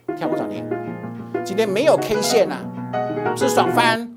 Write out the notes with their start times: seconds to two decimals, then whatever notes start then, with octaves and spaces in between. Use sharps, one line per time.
0.08 D#3 F4
0.24 B3 D#4
0.32 F4
0.39 G#3 D#4
0.55 A#2
0.71 G#3 F4
0.87 F3
1.03 A#2
1.19 A#2
1.34 B3 F4
1.50 A#2
1.67 C#3
1.82 C#3
1.90 G#4
1.98 D#3 D#4 F#4
2.14 A#3 G#4 B4
2.24 F5
2.29 F#3 D#5 F#5
2.46 F#3
2.62 B2
2.77 B2
2.93 G#3 D#5 F#5
3.09 D#3
3.16 G#4
3.25 A#2 F#4 A#4
3.41 A#2 G#4 B4
3.56 B2 F#4
3.66 F4
3.73 B2 D#4